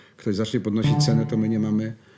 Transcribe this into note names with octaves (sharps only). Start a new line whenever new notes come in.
D3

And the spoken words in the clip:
ktoś zacznie podnosić cenę, to my nie mamy,